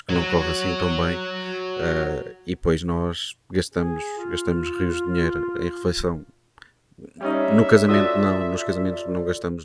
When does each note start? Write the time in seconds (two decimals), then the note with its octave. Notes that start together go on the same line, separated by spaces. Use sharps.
0.09 F#4 C#5
3.73 G#4
4.18 F4
7.21 G3 C#4 D#4 E5
7.88 F4 F#4 A4 D5 D#6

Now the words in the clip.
que não corre assim tão bem. Uh, e depois nós gastamos, gastamos rios de dinheiro em refeição. No casamento não, nos casamentos não gastamos